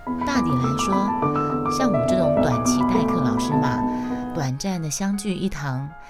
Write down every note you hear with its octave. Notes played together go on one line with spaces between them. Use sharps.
E2 B5
B5
E2 D6
D6
A3 E6
D6
E2 B5
A5
D3 D6
E6
E2 E6
D6
E2 D5
E5
E2 E5
D5
B1 E5
D6
B2 D6
B5
A3 B5
D6
B2
B5
B1 A5
B5
B1 A5
B3